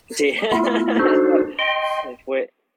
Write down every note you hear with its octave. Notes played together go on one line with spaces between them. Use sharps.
A3 B3 E4 F4
D4 D#4 F#4 A4 C5
D#5 G5 C6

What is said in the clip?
Sí, vale. fue.